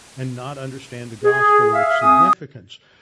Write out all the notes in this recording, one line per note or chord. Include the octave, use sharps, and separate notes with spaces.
G#4
E5 F5
C4 G#5 D#6